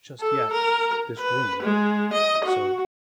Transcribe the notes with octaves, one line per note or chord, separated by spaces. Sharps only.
A4
A#4
B4
G#3
D#5
F#4